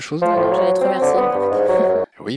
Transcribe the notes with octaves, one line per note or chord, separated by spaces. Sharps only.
F3
A2
F#3
C4
D3
B3
G2
G#2
F#3
F#2